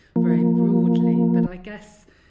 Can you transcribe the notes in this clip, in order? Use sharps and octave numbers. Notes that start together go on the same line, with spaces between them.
F3 A#3